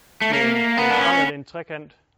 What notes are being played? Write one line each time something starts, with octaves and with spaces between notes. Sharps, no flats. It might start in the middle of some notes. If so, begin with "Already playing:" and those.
A3
A#3
B3
D4
C#4